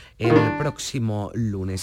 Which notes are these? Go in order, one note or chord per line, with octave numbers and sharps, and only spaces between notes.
F4
D#3
D4